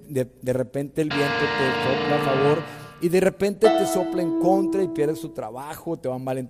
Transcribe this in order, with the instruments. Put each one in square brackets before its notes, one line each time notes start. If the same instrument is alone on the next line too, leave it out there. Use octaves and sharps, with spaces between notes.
[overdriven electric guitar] D3 A#3
[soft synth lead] E4 [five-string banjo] A4 E5 F#5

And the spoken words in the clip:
de, repente el viento te sopla a favor y de repente te sopla en contra y pierdes tu trabajo, te va mal en